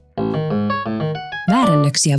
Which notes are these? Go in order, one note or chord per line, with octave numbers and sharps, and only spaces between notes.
A1
D#3
G#2
C#5
A2
D#3
F#5
G#5
F5
D4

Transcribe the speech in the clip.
Väärennöksiä